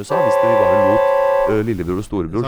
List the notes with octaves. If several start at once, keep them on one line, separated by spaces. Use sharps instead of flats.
G4 C5 C#5 A5 B5 D6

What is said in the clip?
USA. Hvis vi bare lot uh, lillebror og storebror